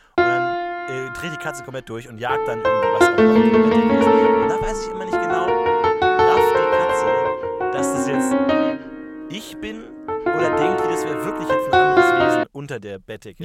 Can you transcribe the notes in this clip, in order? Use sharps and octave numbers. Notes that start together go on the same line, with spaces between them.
F4
A4
C5
A#4
F4
A3
A#3
A3
A#3
C#4
A#4
A4
A#4
A4
F4
F#4
A#4
A#4
A4
F#4
A4
A#4
C5
C5
C5
C5
C5
A#4
F#4
C#4
C4
C4
C#4
D#4
A4
F4
F4
D#4
A4
F#4
A4
C5
F#4
F4
D#4